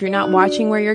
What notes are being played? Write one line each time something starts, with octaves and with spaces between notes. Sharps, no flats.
D5
D#4
F#4
D4
D5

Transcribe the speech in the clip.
you're not watching where you're